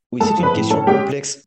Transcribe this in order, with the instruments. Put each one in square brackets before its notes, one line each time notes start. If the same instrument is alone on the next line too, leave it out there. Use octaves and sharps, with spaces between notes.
[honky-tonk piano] G#3 A4 A5
F3
B4 B5
A2
C#4 A4 A5
G#3 G4 G5